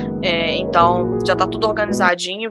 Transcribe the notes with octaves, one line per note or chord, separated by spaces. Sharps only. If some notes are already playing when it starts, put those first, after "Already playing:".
Already playing: F#1 F#2 D#3 G#3 B3 F#5
E5
D#5
B4
C#5
G#4
A#4
A#1 A#2 F#3 A#4
G#4
F#4
G#4
F#4
E4
B2 G#3 B3 F#4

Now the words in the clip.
é, então já está tudo organizadinho.